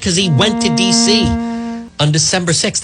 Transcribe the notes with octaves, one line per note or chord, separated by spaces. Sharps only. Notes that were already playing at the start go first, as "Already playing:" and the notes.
A#3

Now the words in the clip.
because he went to D.C. on December sixth.